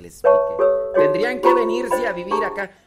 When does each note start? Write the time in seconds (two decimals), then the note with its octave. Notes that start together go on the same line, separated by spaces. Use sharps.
0.24 B4 C#5 E5 A5 C#6
0.59 G4 A4 C#5 E6
0.94 D#4 F#4 G#4 C#5 D#5
1.43 F4 G4 C5 A#5 B5 C#6
1.91 D4 C5 D#5 G5 B5
2.31 D4 G4 G#4 A5 A#5 C#6